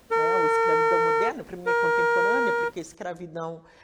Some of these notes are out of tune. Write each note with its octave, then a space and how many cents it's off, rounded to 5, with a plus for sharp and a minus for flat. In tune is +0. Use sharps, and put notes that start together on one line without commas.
A#4 -40
A#4 +20